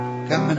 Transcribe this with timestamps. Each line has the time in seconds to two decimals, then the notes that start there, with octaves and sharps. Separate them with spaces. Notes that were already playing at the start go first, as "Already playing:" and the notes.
Already playing: B2
0.32 G3 C4